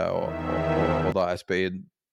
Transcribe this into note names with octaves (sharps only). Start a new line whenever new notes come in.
E2 D#3 E5